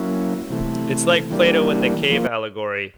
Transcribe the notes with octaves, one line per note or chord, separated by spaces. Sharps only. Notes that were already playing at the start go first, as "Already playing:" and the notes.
Already playing: F#3 A#3 C#4 E4
C3 E3 A3
E3 G3 A#3 D4
F3 A#3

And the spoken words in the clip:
Mm-hmm. It's like Plato and the cave allegory.